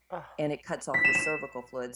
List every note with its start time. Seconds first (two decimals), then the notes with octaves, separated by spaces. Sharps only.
0.94 B6
1.05 E7
1.15 E7